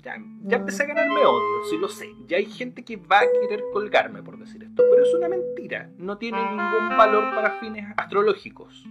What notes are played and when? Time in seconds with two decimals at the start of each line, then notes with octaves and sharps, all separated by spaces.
0.42 G3
0.96 C#4 E5
1.10 G#4 C6
3.21 B4
4.79 B4
6.33 G3
6.58 F4
6.90 C4
7.32 G4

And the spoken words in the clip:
Ya, empecé a ganarme odio, sí lo sé. Ya hay gente que va a querer colgarme por decir esto, pero es una mentira. No tiene ningún valor para fines astrológicos.